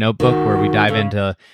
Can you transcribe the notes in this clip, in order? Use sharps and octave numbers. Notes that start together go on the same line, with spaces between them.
D#3 F#4
C#3 A4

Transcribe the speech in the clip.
notebook where we dive into